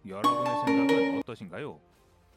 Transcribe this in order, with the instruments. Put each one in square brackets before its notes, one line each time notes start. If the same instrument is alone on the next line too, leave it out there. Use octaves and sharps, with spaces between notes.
[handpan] D4 [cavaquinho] C#6
[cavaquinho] A5
[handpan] C#4 [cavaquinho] A#4
[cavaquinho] A#4